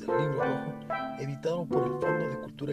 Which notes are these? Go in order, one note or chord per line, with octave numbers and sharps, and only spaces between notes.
F4 A4 A#4 C5
B4 D5 F#5 G5
E5 G5
B3 F4 F#4
F4 A4 C5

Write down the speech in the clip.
del libro rojo editado por el Fondo de Cultura